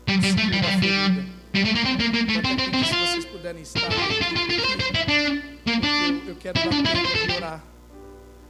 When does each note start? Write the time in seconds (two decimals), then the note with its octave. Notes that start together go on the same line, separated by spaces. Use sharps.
0.08 G3
0.23 G3
0.37 A3
0.53 G3
0.62 F3
0.67 G3
0.82 G3
1.55 G3
1.65 A3
1.76 A#3
1.85 C4
2.00 A#3
2.14 A#3
2.29 A3
2.45 C4
2.59 C4
2.74 C4
2.83 E4
2.93 F4
3.77 A#4
3.91 A4
3.96 F4
4.01 G4
4.10 A4
4.21 F4
4.36 F4
4.50 F4
4.58 A#4
4.64 C5
4.80 C5
4.95 E4
5.08 D4
5.67 A#3
5.83 D4
6.56 E4
6.72 D4
6.85 E4
6.95 F4
7.05 C5
7.15 A4
7.30 G4